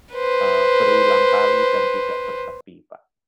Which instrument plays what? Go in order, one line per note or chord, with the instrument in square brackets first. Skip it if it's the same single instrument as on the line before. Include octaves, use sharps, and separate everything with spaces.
[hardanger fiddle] B4 C5